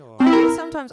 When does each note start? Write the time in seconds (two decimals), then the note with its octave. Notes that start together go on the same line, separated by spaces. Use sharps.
0.20 C4
0.26 E4
0.33 A#4